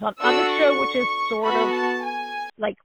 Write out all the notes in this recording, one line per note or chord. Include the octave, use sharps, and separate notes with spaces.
D4 F#4 A4 E6
C#6
B3 F#4 A4 B5
A5
G#5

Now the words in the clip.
on on this show which is sort of like